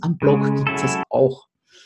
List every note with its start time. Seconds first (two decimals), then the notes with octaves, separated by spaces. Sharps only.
0.22 C#3 G#3
0.67 F#3 C#4 E4 A4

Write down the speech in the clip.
Am Blog gibt es auch.